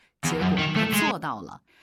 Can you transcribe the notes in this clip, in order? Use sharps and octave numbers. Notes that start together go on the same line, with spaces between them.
E2
F#2
D#3
A3
G#3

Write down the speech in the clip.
结果他做到了。